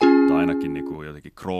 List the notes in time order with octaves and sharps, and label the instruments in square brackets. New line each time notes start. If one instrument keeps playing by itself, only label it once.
[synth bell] C#4 F4 G#4 G#5